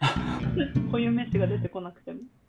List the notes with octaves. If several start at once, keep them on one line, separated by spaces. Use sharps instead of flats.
B1 C#3
A1 D2 A#2
C3 F#3 A3 D4
A#2 F3